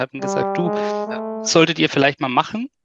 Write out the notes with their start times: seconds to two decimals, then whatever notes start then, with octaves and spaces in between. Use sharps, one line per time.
0.21 G3
0.63 G#3
1.07 A3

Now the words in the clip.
habe ihm gesagt, du, ja. solltet ihr vielleicht mal machen?